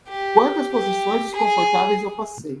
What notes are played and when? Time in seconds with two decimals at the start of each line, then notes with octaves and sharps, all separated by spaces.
0.08 G4
0.71 G4
1.34 G#4